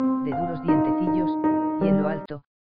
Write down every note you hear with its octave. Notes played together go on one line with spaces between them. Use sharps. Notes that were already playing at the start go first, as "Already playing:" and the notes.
Already playing: C4
F5
D#4
D#4
D#4
G3